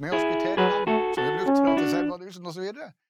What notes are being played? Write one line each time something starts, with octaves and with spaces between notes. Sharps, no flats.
E4 G#4
F#3 G#4 B4
A3 F#4 A4
F#4 A4
C#4
E4
D4 F#4